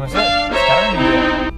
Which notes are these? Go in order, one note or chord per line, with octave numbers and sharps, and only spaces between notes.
D4 F5
C5 C#5 E5 A#5
C4 D#4 E4